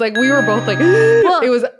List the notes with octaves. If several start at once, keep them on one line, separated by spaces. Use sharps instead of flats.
C3 D#4 G4 G#6